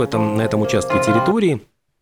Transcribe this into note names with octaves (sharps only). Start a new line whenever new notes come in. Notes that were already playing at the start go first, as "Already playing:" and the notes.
Already playing: C#3
F3
C3
A#3
C3 F4
F4
G3